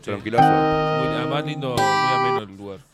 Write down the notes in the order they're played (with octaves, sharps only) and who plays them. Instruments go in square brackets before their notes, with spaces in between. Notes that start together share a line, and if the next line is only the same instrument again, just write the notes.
[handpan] D#3 C4 [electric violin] A#4 D#5 [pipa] F#5 G5
[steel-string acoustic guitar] G4 [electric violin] B5